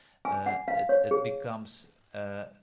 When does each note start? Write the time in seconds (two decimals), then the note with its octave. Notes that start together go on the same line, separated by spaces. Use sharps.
0.25 G#5
0.46 F#5
0.68 F5
0.89 C#5
1.11 G#4